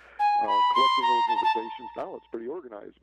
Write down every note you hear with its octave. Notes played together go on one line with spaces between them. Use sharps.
G#5
B5
C6
A#5
A5
A#5
A5